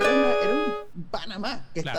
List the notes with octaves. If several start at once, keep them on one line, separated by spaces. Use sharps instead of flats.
G#4 B4 C#5 D5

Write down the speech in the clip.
eres, una, eres un Panamá que Claro.